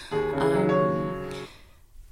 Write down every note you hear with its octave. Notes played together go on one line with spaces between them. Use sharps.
D#2 G#4
C#3
G#4
F#3
C#5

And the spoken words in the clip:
Euh,